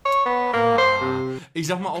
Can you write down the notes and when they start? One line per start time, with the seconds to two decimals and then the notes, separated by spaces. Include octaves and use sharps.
0.05 C#5
0.26 B3
0.53 A#3
0.78 C5
1.01 C3